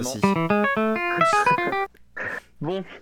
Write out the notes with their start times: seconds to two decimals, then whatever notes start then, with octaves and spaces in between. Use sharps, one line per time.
0.24 G3
0.36 E3
0.50 G#3
0.64 C#5
0.77 A3
0.96 F4
1.21 E5
1.33 G#4
1.46 B4
1.58 F4
1.72 G4